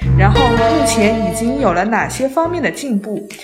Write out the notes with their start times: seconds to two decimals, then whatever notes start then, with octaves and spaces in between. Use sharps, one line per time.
0.02 C2 F3
0.35 G1 D4 A#4
0.57 A3